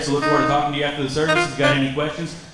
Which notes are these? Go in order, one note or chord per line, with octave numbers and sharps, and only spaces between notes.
D#4
D#4
F4
D4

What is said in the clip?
So look forward to talking to you after the service if you've got any questions.